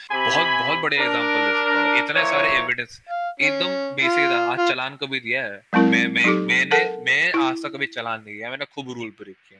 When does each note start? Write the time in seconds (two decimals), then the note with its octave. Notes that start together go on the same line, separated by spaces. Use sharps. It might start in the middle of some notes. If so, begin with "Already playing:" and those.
0.11 C3 G#5 B5
0.98 D4 A#4
2.15 A#2 F3 E4 C#5
3.09 F5
3.40 C#4
4.04 F4
4.58 F4
5.73 F#3 G#3 C4 E4 A#4
6.24 F#3 D#4 G4 A4 D6
6.71 A4 A#4 F#5 A5
7.34 E4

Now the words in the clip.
बहुत बहुत बड़े example दे सकता हूँ। इतने सारे evidence एकदम basic आज चलान कभी दिया है? मैं मैं मैंने मैं आज तक कभी चलान नहीं दिया। मैंने खूब रूल ब्रेक किया